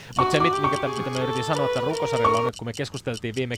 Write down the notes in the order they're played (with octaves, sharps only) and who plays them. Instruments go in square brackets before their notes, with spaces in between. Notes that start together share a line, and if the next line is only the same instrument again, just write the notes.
[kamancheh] F#4 [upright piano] C#6
[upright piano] D6
[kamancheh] G4
[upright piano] C#6
[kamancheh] G#4
A4
B4
A#4
[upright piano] C#6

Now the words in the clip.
Mutta se, minkä, mitä mä yritin sanoa että runkosarjalla on, että kun me keskusteltiin viime